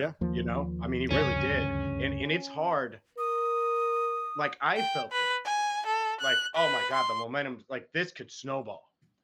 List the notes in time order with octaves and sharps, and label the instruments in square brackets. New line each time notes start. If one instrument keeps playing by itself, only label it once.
[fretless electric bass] D#2 F3 A#3
[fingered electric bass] D2 G2 C#3 [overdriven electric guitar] C#4
[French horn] A#4 [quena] D#6
[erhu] G5
B4
G#5
A4
F#6
B4
C6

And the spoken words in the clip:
Yeah. You know, I mean, he Yeah. really did, and and it's hard. Like I felt it, like oh my god, the momentum, like this could snowball,